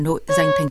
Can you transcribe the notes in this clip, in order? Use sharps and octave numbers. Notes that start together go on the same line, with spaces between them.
C#5